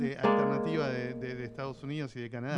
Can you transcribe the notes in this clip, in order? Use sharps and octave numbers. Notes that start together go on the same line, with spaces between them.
G#3 A#3 D5